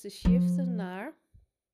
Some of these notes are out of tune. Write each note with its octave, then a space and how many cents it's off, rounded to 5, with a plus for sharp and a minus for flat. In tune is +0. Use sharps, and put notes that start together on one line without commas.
F3 +25